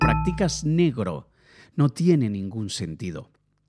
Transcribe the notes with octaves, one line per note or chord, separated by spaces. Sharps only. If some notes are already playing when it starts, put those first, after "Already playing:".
A#1 D#3 A5 E6 D#7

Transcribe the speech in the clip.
practicas negro. No tiene ningún sentido.